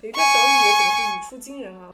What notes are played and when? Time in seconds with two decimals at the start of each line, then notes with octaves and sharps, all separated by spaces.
0.15 G#5 C#6